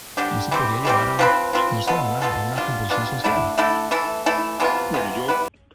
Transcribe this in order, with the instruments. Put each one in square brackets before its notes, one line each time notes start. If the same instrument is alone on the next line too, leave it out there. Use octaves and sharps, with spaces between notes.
[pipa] D3 G3 D4 G4
E3 G3 C4 G4
E3 G3 C4 G4
F3 C4 F4 B4
F3 C4 F4 B4
B2 B3 F4 A4
B2 B3 F4 A4
G3 B3 D4 F4
G3 B3 D4 F4
D3 A3 E4 A4
D3 A3 E4 A4
E3 A3 E4 A4
E3 A3 E4 A4
C3 E3 B3 F4
C3 E3 B3 F4
G3 B3 E4 B4